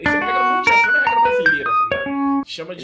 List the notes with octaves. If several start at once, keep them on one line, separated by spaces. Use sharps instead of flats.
D4
F#4
A#4
F#6
A#5
B4
G6
D#6
C#5
C#4